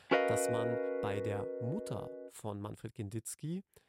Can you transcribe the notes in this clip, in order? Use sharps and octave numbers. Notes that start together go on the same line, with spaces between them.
C#4 F#4 A#4 B4 D#5 F5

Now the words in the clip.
dass man bei der Mutter von Manfred Genditzki